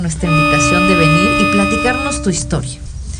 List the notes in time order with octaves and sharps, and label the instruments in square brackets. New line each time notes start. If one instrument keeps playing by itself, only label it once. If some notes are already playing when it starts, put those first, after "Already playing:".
[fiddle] D4 D#6